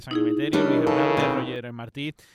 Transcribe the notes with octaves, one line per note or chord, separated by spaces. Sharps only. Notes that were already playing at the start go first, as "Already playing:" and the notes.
D#4 E4 G#4
D#3 E3 G3 C#4 D4
C#3 A4
B2 C4